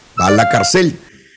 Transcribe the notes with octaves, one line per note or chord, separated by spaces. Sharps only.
E6
D5
F5